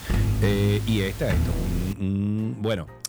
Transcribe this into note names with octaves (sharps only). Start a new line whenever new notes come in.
G#1 F4
D1 E2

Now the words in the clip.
Eh, y esta, esto es un, un- Bueno,